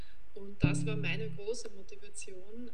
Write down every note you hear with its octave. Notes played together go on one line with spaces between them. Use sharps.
C3 E3 D4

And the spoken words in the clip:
Und das war meine große Motivation.